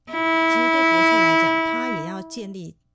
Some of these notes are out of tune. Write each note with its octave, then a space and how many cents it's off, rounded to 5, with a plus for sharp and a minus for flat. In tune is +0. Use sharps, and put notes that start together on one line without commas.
E4 -20